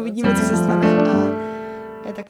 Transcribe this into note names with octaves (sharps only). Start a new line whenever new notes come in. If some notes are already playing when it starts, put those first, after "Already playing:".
F2 G3
A3
F3
F3
A3 D4
D4
G2